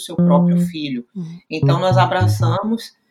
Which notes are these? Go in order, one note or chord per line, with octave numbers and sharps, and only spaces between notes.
F3
C#3
B2
G#2
A#2